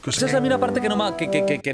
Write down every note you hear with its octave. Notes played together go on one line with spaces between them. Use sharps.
D3
G2
B3
E4
G3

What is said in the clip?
Que, Esa es que- a mí una parte que no, me, que, que- que- que